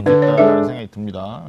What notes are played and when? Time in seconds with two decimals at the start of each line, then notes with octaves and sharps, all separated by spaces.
0.06 D3 B4
0.22 C#5
0.38 G#3 D4 A4 E5